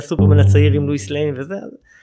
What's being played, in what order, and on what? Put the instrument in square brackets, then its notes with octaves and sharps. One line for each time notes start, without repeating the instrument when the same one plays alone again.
[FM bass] G2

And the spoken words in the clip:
סופרמן הצעיר עם לואיס ליין וזה, אז-